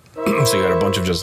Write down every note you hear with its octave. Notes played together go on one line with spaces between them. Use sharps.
E4 A#4 C5 E5 C#6